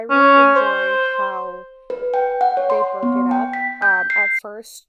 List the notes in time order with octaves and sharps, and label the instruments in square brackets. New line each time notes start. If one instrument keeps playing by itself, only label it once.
[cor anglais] C#4
C5
[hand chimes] B4
G5
F#5
C#5
C6
B3
G5
B6
G6
C7